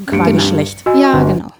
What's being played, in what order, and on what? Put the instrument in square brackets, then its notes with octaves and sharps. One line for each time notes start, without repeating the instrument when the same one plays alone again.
[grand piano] G2 C#7 D7
[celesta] F#4 D#5 G#5 [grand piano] E6
[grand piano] G1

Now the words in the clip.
genau. Geschlecht. Ja, genau.